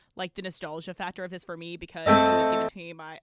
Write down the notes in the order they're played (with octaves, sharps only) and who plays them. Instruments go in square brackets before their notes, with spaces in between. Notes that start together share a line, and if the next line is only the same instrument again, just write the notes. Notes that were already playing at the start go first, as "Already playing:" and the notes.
[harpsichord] A3 C4 A4 D#5